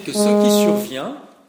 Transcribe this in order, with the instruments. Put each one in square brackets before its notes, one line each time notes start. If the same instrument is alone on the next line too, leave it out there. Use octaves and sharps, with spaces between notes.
[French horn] G#3